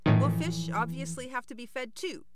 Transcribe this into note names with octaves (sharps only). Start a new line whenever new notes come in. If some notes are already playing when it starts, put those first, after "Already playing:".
F2 A2 D#3 E3